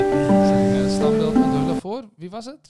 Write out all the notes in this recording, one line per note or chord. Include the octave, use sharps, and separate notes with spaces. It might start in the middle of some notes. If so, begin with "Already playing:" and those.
Already playing: D4 G4
D4
G3
A3
C4